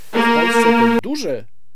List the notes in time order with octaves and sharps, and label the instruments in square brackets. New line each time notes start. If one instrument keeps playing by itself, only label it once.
[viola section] A#3 A#4